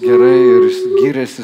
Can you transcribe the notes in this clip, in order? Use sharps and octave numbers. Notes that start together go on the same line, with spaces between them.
F#4
G4